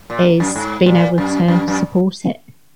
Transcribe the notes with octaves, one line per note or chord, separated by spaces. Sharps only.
A#2
F#2
G#2
A#2
F#2
F#2
F#2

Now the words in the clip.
is being able to support it